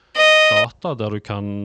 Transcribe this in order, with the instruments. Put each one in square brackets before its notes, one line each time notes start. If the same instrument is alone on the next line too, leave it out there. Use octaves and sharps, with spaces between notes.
[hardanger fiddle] D#5